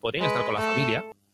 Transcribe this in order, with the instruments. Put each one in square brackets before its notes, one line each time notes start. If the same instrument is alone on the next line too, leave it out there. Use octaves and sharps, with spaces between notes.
[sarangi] G#3 [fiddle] B4
[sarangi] A3 [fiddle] A4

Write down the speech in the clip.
podrían estar con la familia,